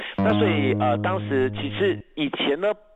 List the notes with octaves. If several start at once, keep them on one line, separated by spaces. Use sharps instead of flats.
G2
G#2